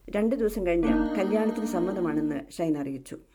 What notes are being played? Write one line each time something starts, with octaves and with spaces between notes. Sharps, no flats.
A#3 D4 D#4